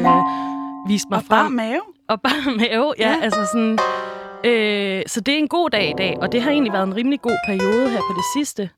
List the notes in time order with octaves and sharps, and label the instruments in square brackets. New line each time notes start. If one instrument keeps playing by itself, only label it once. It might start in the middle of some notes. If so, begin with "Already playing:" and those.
[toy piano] C#4 F5 F#5 A5 C6
[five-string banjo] D#5
F#3 G3 F#4 C5 D#5
[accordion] F2 B2 D3
F#2 E3 E5
F#3 E4 F4 G#5
[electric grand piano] F5
D#7
B4
B4
G4
C6
B5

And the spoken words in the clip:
Øh, vist mig Og frem. bare mave? Og bare mave. Ja. ja. Altså sådan, øh, så det er en god dag i dag, og det har egentlig været en rimelig god periode her på det sidste.